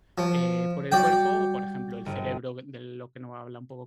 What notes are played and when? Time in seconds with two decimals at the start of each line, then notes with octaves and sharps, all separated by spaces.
0.18 F3
0.92 G3 F#4 D5 G5
2.06 G1